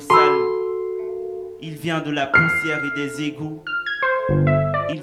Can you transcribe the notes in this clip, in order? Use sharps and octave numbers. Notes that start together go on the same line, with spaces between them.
F#4 A4 A5 B5 C6 E6
F6 C7
F6
G#6
C5
G1
E5
D5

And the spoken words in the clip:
sale. Il vient de la poussière et des égouts. Il